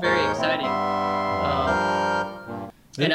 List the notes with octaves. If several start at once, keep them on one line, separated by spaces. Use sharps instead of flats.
D#2 G#2 G#3 A#4 C#5 G6
A#2 C4 E4
G2 G3 B3 E5 C6
G2 F3 G3 A#4 F6 G6
G2 A#2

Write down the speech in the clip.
very exciting. Wow. Um, and